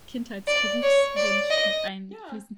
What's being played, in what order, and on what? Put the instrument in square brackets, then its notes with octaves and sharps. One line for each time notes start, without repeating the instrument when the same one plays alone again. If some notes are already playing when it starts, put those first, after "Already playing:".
[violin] D5
C#5
D5
D#5